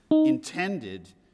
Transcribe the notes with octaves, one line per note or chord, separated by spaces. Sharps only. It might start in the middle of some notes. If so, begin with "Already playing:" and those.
D#4